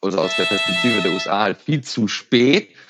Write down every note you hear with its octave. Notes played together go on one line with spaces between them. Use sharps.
E5 A5